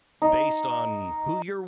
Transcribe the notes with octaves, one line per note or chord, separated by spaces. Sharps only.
D#4